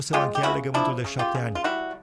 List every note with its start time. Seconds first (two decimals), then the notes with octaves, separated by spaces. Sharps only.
0.13 G#3 F4 G4
0.35 G4
0.43 C#3 E4 F#4
0.74 F3 D4 E4
1.04 C#3
1.19 F4 G4
1.35 C#3
1.55 F4
1.64 G3 E4 F#4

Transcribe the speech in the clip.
se va încheia legământul de șapte ani.